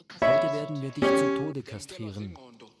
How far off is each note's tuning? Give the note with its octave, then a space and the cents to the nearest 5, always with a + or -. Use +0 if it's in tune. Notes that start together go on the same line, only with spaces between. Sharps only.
C#5 +0 E5 +0 B5 +0
C#4 +0 G4 +0 C#5 -15